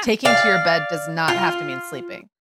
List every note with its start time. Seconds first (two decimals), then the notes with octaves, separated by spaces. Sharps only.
0.25 D5 F5
1.28 F4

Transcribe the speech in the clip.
taking to your bed does not have to mean sleeping.